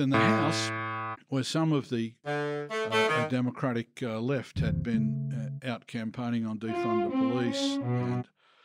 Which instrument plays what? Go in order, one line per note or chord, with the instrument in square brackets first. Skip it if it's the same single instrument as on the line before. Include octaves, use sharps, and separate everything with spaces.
[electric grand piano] A2
[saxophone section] D3
A3
A3
D#3
[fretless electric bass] F#1 D2 C3 E3
C#3 A3
[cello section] F4
C4
C#4
B2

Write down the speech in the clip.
In the House, where some of the uh, a Democratic uh, left had been uh, out campaigning on defund the police and